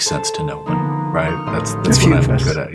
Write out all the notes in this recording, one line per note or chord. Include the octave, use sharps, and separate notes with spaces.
A4 C5 A5
D3 F3 A#3 B3 D4 D#4
C#6 D#6 F6 G6
A1 A3 D#5 C6 D#7
C#2 G2 C3